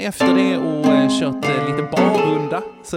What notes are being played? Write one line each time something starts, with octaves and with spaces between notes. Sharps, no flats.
C4 A4 D5 F5 A5
G#3 C4
D3 F5
F#3 B3 C#4 A4
G#4 A4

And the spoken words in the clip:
efter det och kört lite barrunda, så